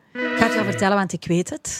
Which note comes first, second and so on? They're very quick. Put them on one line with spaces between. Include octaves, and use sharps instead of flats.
B3 B4 D#4 E5